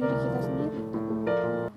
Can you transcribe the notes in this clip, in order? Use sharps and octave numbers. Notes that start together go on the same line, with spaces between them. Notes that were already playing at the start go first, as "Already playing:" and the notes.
Already playing: D2 C3 A#4 D5
C2
F3
A3
A3
A2
A2
A3
F3 A#4 D5
A#2